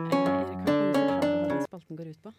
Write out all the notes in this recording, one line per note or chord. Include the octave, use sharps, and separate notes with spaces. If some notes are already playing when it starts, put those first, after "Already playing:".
Already playing: E3
C#4
F#2
D3 D4
C#4
F#2
D4
C#3